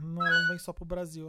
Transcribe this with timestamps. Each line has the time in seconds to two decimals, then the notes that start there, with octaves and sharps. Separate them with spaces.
0.20 E6
0.25 G#6
0.30 F#6